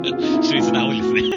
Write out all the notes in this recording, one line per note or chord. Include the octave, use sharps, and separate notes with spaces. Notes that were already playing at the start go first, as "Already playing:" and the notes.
Already playing: C#3 E3 F4
F4
D#4
E4
A2 E3 F4
F#4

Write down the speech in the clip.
秀逸な煽りですね。